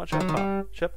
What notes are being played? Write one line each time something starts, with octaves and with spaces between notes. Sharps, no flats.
D#3
F#3
D#3
G3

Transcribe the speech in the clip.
man köpa. Köp